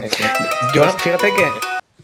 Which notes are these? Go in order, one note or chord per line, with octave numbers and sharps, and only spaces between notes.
C4
E5
D#5
F5
A#5
F#4
B4
D#6
F#4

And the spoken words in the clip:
Yo, fíjate que eh,